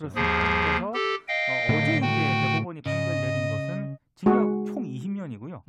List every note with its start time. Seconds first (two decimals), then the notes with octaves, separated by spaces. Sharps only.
0.15 D#2 F3 G#4
0.94 G4 A4
1.28 D#5 F5 G5
1.69 A2 D3 D#3
2.01 F#4 G5
2.86 G#2 C#3 D#5
4.26 G#3 F#4